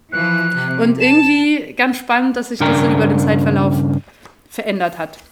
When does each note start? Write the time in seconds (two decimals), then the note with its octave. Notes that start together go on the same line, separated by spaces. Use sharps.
0.12 E3 F3 F#6
0.53 C3
1.00 A5 E7
2.60 G2 C#3 D4 A#4 G5 A#5